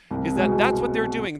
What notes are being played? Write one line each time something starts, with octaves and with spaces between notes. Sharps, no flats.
C2
B2 G#3